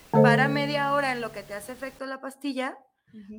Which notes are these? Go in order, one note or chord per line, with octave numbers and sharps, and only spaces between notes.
D3 A3 A4 C5 D#5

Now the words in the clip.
para media hora en lo que te hace efecto la pastilla